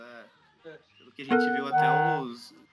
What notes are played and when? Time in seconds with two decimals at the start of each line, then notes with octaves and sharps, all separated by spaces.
1.31 B3 A4 A#4 F#5
1.73 D#3 F#5